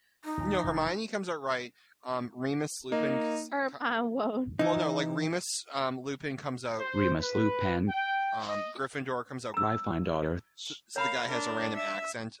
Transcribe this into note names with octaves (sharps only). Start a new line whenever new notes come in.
D#4
D#2 A#2 F3
F1 E2
A#3 D#4
E3 D#4
C5
B4
G5
D#5
A#5 E6
A#4 C#5 F5 A#5 B5
D4 A#4
E5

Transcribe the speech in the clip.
No, Hermione comes out right. Um, Remus Lupin. Or uh, whoa. Well, no, like Remus um, Lupin comes out. Remus Lupin, Um, Gryffindor comes out. Gryffindor, So, so the guy has a random accent.